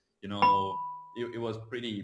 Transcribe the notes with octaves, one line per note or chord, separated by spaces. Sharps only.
B5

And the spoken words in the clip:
you know it, it was pretty